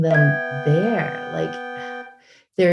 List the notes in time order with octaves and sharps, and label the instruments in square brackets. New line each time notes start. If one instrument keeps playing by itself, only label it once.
[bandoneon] B3 G5 [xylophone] E5 G#6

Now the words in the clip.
them there. Like there